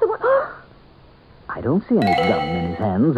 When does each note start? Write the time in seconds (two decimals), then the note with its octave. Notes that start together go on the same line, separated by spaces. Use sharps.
2.02 F5
2.07 G5
2.13 F#5
2.18 B4
2.23 G5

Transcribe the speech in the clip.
The one... I don't see any gun in his hands